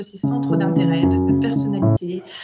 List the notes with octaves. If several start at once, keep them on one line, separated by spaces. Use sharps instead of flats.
C#3
E3
C#3
F#2
C#3
C#3
A2